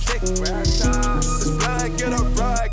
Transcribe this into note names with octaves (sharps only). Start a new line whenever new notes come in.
F#3
E4
B3
D#3
D#3
E4
B3
G3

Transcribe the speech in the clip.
chicken. Way I talk. This blind get up broad